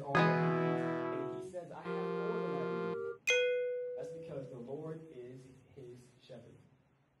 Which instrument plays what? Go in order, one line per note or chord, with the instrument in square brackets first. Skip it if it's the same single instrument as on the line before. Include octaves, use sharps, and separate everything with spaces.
[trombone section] B2 E4 [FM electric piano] E3 [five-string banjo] G#3 B3 G#4 [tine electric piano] F#4
[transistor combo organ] F3 [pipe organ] G4 A#4
[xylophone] B4 C7 D#7